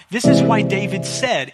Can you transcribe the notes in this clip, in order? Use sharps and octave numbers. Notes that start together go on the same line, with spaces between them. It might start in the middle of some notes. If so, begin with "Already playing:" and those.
C3 E3 G#3 C4 D5 E5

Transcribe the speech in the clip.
This is why David said